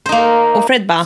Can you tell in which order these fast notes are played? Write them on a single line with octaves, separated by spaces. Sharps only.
C5 D#4 A#3